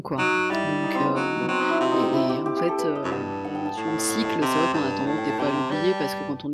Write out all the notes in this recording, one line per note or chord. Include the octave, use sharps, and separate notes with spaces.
F#3 D#4
G3 E4
D#4
C4
B3
F#3
B3
F#3 C4
D#4
E4
C3 F#4
D#4
C4
E4
G4
G4
G4
A4
B4
D#5
F#2
G2 F#5
F#5
G5
A5
A2
F#5
D#5
F#5
A5
C3 G5
G5
G2 G5
A5
A2 A5
G5
A5
C3 G5
G5
G3 B4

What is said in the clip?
quoi. Donc, euh, et, et en fait, euh, la notion de cycle, c'est vrai qu'on a tendance des fois à l'oublier parce que quand on